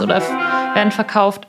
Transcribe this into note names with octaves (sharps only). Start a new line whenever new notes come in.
F#4
E3
C4
F4
C4